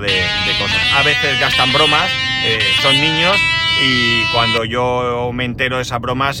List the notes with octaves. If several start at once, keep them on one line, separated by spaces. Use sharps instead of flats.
G#3
A3
B3
C4
C4
C4
D4
E4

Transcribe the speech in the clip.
de, cosas. A veces gastan bromas, eh, son niños y cuando yo me entero de esas bromas